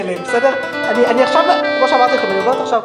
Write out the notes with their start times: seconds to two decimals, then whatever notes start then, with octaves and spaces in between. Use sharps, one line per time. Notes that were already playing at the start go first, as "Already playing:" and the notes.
0.16 C4
0.27 B3 B4
0.63 E4
0.72 D4 B4
0.83 E4
0.95 E4
1.07 D4
1.17 C4 A4
1.63 G4
2.07 B3 G4
2.18 A3
2.30 A3
2.40 B3
2.52 C4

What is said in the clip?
אליהם, בסדר? אני, אני עכשיו, כמו שאמרתי לכם, אני עוברת עכשיו